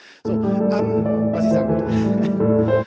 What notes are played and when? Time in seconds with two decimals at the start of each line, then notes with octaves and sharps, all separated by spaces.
0.25 A2 A4
0.43 G3 G4
0.60 G3 A4
0.79 A2 A4
0.97 E3
1.06 D5
1.15 A2
1.33 A2 E5
1.51 E3 C5
1.68 E3 A4
1.86 A2
2.04 G3
2.23 G3
2.40 A2 A4
2.58 A2
2.68 C5